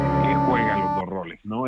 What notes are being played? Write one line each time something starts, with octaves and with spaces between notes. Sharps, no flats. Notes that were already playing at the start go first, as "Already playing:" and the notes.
Already playing: C#2 C#3 F3 D4